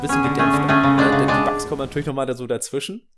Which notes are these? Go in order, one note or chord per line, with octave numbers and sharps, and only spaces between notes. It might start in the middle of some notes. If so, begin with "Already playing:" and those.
Already playing: B3
C#4 G#4
D3
A3 C#4 G#4
D3
A3 C#4 G#4
C#3
G#3 D4 F#4
C#3
G#3 D4